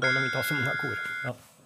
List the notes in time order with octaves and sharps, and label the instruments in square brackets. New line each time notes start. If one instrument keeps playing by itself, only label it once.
[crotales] F6 F#6 G#6 C7 C#7